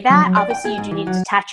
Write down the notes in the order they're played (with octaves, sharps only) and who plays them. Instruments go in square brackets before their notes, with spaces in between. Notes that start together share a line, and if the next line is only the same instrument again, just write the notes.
[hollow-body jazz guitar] F#3
F#3
D5
G5
G#4
G#2
E3
F#3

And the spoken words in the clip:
that. Obviously, you do need to detach